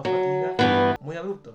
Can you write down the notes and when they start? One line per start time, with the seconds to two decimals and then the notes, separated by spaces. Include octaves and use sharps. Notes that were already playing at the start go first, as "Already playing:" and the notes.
0.05 F#3
0.59 G2 E3 B3